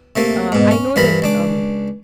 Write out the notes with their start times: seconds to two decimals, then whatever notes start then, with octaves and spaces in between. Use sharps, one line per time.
0.16 C3 A3 A#3
0.52 G#2 B2
0.71 C#4
0.96 G2 E3 F3 A#4 B5
1.22 C#2 D4 D6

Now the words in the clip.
uh, I know that um,